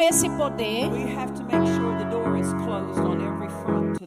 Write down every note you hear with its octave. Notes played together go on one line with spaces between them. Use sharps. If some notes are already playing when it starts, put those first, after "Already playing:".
Already playing: E4
C#2 C#3 G#3
C#2 C#3 G#3
F#2 C#3 F#3 E4
F#2 C#3 F#3
F#2 E3 G#3
F#2 E3 G#3